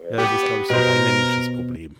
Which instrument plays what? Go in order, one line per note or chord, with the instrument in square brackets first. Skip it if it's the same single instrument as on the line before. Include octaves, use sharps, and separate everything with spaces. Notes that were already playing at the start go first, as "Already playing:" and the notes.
[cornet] B3 [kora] G4
[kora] B2 C5 [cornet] A#4